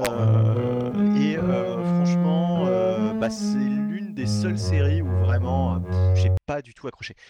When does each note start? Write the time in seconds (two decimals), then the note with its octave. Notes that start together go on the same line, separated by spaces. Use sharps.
0.12 A2
0.54 B2
0.94 G#3
1.35 F#3
1.75 F3
2.57 F#3
2.97 A3
3.39 G#3
4.19 G#2
4.60 F#2
5.01 F#2
5.41 F2
5.82 F#2